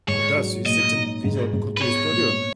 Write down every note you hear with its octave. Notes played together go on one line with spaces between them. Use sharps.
G#2 C#5
F#3
A#2 D#5
D#4
G#2
G#2
B4
B3 C#5
A#2